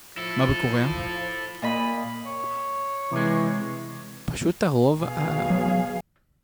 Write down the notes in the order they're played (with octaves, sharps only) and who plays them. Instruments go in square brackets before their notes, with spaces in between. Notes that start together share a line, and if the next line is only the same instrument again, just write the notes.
[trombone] F3 [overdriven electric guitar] E4 A4
[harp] A#2 D#5 B5
[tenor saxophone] C#5
[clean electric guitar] C3 G#3 [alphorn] E3
[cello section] B2 G#4 F5
[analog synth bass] F#3